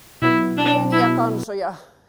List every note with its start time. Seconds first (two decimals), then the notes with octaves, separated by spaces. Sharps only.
0.22 B2 F#3 B3 E4
0.58 D4
0.92 E4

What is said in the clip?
pieniä kansoja,